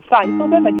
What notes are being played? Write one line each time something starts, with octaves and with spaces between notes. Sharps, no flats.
G#3 D#4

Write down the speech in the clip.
fa. Il problema di